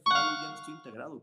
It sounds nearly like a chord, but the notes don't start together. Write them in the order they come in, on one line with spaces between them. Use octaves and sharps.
C#6 F#5 F5